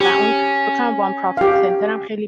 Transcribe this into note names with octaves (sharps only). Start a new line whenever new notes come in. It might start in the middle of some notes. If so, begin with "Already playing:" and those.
C#4 G4
G4 F5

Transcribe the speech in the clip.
و اون بکنم وان پروفیت سنتر هم خیلی